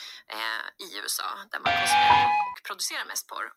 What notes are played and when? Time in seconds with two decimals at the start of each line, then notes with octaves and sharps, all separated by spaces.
1.66 B3 G4 F5
1.89 G#5
2.10 B5